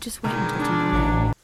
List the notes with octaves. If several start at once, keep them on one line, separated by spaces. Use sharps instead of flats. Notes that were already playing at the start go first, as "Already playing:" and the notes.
B2 D3 D#3 G#3
D4
A1 F#3